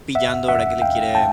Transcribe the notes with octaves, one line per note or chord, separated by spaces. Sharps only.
E5 F#5
E5 F#5
F5 G5
G5 A5